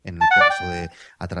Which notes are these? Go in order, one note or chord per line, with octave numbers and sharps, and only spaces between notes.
A5
F#5
D5
G5